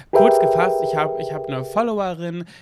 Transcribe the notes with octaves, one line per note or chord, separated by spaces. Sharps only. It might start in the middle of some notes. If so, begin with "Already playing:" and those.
G4 G#4 A#4 B4 E5 G5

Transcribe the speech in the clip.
Kurz gefasst, ich habe ich hab eine Followerin,